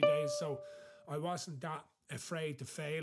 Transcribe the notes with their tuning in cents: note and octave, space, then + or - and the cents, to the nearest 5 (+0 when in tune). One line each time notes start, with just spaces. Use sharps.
D5 +5